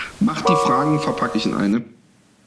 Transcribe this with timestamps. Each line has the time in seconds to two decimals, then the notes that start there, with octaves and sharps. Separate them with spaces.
0.45 A#4 C#5 F#5 B5 C#6 D6